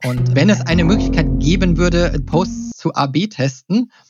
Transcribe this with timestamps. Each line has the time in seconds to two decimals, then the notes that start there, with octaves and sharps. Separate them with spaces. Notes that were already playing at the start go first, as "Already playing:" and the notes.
0.17 B2 F3
0.71 F1 D#2
2.32 A#3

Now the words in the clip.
Und wenn es eine Möglichkeit geben würde, Posts zu AB testen,